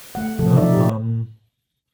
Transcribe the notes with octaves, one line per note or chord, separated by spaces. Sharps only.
A3 F#5
C3 F3 A4
B2 F3 D#4 D5 E5
G4